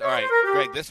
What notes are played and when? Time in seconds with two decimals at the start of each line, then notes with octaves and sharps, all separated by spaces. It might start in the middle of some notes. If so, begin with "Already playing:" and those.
0.02 C#5
0.16 C5
0.30 A#4
0.44 G4